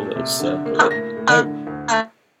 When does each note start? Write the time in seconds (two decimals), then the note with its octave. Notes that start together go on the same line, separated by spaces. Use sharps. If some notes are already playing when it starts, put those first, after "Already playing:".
Already playing: A#2 A3 A6
0.16 C3
0.40 D3
0.66 A#3
0.91 A2 A#6
1.17 A2
1.42 D3
1.67 D2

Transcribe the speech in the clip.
little circle. Oh. oh. uh,